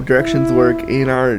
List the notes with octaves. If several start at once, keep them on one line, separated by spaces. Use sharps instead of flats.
E4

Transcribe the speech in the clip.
directions work in our